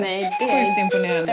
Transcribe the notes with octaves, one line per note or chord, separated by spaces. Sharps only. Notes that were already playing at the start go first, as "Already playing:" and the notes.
F#5
G#5
A5
G#5
B4
B4